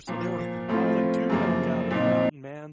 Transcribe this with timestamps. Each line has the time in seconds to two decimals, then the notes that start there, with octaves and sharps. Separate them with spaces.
0.07 A#2 F3 A#3
0.69 A2 F3 A3 C4 F4
1.30 F#2 C#3 F3 A#3
1.91 A#2 F3 C4 D#4